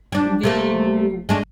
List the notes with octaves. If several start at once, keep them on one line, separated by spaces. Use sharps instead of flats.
G3 D4
C3 A3 A#3
G#3 A3 D4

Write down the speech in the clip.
Mais.